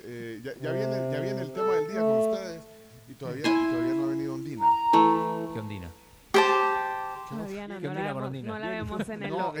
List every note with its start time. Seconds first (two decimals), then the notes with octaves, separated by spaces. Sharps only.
0.57 C3
1.56 A4
1.91 A3
3.44 E4 G#5 C6
4.60 A#5
4.93 E3 A3
6.34 G4 C5 A5